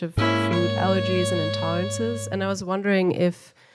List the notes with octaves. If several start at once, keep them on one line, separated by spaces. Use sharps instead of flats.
G#2 A#3 C#4 E4
C#5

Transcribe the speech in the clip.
of food allergies and intolerances, and I was wondering if